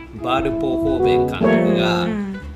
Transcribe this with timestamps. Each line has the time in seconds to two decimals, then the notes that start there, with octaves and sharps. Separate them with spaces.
0.22 E4
0.99 C#3 G#3 B3 F#4
1.41 F3 G3 A3 A#3 C#5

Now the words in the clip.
バール・ポーホーベン監督がうん。